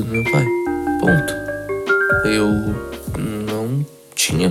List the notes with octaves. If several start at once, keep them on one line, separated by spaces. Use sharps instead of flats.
D7
F4 C7
F4
D4
D4
D5 G6
D5
D5
G4
G4 F6
G6
D5 F6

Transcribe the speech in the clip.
do meu pai. Ponto. Eu não tinha